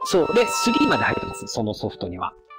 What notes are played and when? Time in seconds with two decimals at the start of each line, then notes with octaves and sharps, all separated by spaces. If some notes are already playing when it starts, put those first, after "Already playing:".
0.22 A#5 E6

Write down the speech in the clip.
そう。で、3まで入ってます。そのソフトには。